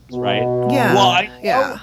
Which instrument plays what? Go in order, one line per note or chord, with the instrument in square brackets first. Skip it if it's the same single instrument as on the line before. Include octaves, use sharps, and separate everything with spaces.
[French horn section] B2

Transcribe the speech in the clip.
right yeah well i know yeah.